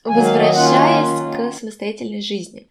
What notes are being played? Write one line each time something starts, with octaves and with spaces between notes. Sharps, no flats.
D#3 F#3 A#3 G#5
F5
D#5
D#3 A#3 C#4 F4 F#5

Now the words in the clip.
Возвращаясь к самостоятельной жизни.